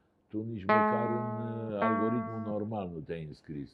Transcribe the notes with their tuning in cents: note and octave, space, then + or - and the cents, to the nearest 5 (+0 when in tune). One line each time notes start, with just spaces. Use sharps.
G#3 +45
A3 +40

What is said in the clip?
Tu nici măcar în uh, algoritmul normal nu te-ai înscris.